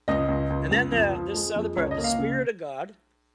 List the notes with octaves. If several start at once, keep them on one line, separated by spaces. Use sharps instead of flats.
C#2 D#5
C#2
C#2
C#2
F2
F3
G#3
F2
C#2 C#5
D#5
A#3
F5
C#3